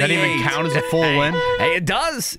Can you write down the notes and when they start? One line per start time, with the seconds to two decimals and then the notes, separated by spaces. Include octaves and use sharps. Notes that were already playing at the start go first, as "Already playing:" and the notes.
0.13 E4
0.52 B4
0.96 B5
1.31 B4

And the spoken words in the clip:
That even count as a full hey, win? Hey, it does.